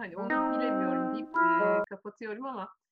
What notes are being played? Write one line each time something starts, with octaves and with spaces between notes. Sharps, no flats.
G3
C4 D#4
E4 B5 F6
F#3 G#3